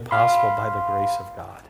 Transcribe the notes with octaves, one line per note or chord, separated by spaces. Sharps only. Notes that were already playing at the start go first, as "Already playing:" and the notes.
F5 B5 C6